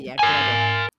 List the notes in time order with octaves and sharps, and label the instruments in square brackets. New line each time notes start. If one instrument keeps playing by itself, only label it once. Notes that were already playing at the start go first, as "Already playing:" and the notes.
[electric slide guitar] A#4 G#5